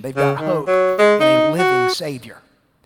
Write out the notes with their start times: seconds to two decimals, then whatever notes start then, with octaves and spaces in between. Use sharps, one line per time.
0.16 C#3
0.39 D#3
0.67 F#3
0.99 G#3
1.20 D#4
1.58 F#4